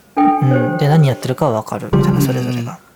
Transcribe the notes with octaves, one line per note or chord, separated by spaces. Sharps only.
D4 A4 G5
G4 C5 C#5
C#3 F3 G3 C6